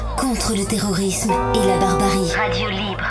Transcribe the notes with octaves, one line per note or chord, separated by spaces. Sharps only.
B3 G4 B4 A#5